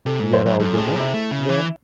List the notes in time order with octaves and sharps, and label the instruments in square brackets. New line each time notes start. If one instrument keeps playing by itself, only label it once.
[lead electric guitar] C3 [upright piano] A4
[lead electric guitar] G#2
[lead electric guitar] F#2 [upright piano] C5
[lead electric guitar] F#2
[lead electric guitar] F#2 [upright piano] A4
[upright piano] G#4
[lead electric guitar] A2
[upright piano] G#4
[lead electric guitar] C3 [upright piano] E4
[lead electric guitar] A3
C#3
E3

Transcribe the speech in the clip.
yer aldığını ve